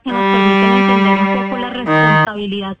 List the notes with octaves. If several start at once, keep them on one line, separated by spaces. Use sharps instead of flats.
G3
D#3